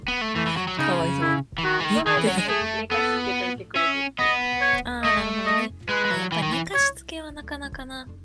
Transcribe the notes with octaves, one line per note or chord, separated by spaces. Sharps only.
B3
A3
E3 A3
E3
F#3
F#3
C#3 D#4
E4
E3
D#3 F#4
E3
D#3
D#3 G#4
E3
F#3
G#3
A3 G#4
B3 A4
C#4 E5
B3 D#5
C#5
A3 D#5
D#5
G#3 B4
G#3
F#3
E3
D#3
E3
C#5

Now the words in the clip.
かわいそうに。え？その間に寝かしつけといてくれるっていうああ、なるほどね。まあ、やっぱり寝かしつけはなかなかな。